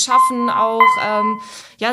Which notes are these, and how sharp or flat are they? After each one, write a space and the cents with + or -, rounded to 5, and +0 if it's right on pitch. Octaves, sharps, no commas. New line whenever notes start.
C6 -10
C6 -40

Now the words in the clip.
schaffen, auch ähm, ja